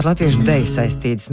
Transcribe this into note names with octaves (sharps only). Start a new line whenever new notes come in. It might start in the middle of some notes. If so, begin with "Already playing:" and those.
C#3
A2
A3
C3
C#3